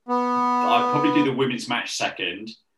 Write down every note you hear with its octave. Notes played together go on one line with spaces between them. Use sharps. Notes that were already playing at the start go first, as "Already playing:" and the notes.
B3